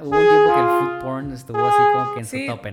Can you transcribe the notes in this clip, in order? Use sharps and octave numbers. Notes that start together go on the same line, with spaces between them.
G#4
F4
G#4